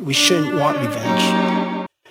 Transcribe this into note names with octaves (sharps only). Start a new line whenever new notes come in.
D4
F#3 A#3 C#4 D#4 G4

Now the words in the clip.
We shouldn't want revenge.